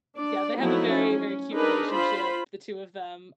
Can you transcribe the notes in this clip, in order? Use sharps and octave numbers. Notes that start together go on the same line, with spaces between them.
D4 D5
F3 F#3 A3 B3 D#4 E4
C#4
D4 D#4 G#4 A#4 B4
F4 C5 B5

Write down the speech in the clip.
yeah, they have a very, very cute relationship, the two of them.